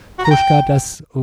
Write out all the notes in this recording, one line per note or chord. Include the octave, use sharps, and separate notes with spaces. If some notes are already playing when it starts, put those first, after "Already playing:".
F#4
A#5
G5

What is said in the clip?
Kruschka, dass